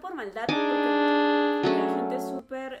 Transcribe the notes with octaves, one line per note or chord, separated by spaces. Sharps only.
D4 D#4 G#4 G#5 D6
F#3 A3 C#4